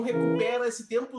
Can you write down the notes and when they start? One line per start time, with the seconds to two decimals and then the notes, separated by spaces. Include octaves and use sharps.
0.11 C#3 E3 A#4
0.35 B4